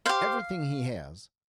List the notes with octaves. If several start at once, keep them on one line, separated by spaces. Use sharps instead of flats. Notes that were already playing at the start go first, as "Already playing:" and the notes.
G4 C5 F5